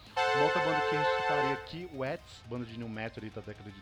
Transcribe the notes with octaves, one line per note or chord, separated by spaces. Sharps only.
A4 C5 F#5 A5